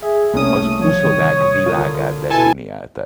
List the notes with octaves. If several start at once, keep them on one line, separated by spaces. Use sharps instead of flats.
G#4 E5
C2 A3 A#3 C#4 C#5 D#6
F3 C#5
D#3
D3 F4 A#4
B2 E4 A4 B4 G#5 A5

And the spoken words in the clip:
az uszodák világát definiálta